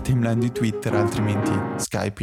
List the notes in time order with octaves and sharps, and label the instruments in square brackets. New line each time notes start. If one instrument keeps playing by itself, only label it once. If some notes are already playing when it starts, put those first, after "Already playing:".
Already playing: [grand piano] G#2 C3
[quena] F#4
G#4
G#4
[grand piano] F#2 A#2 [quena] F4
[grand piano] G#2 C3
D#3
[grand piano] A#2 C#3 [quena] D#4